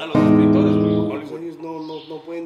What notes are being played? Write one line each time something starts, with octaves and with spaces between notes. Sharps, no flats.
E2 A2 G#3 D#4 D5